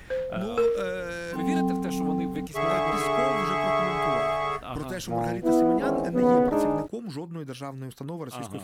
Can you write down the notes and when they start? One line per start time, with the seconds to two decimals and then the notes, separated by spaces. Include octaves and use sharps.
0.10 C5
0.58 A#4
1.32 F#3 C4 A4 G5
2.55 D3 G#4 E5 C#6
5.09 A#2
5.43 B3 E4
5.80 E2 D#3 G#3 C4 C#4
6.13 D#2 C#3 B3
6.50 G#2 G#3 D4 D#4 G#4